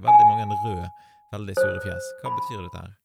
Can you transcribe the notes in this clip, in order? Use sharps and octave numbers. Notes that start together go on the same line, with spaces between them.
G#5
C5
B5